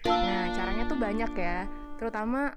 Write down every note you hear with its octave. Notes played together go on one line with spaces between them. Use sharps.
A#3 D4 F4 F5 A5 E6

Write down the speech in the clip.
Nah, caranya tuh banyak ya, terutama